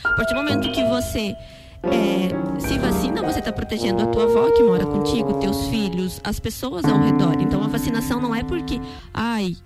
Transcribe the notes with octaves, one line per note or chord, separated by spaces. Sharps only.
F6
E5
D#7
G#1
G7
E5
F3 G3 A3 C#4
D#3 E3 F#3 C#4
D1 G6 D7
F#3 G#3 A#3 D4 E4 G4
C5 D#5 F#5 G5
A#2
A#4
D3
C#3
D3 D#3 C4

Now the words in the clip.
a partir do momento que você é, se vacina, você tá protegendo a tua avó que mora contigo, teus filhos, as pessoas ao redor. Então a vacinação não é porque, ai,